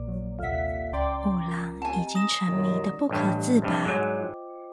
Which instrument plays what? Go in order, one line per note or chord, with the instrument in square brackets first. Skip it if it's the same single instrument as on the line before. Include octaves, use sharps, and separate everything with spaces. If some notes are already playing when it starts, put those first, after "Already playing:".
[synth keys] F#3
D#2 C3 E5 F#5 B6
D5 G5 C6 D6
[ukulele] G#5 A5
[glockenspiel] D#6 A#6 E7
[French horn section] F#2 A#2 G3 [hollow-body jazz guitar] D#3
[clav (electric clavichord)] A1 G2
C2 G2
G#2 F#3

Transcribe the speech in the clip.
五郎已经沉迷的不可自拔，